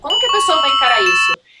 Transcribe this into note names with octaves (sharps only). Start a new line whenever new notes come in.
F#7
C#6
E6
E6
A6
E7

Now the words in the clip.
Como que a pessoa vai encarar isso?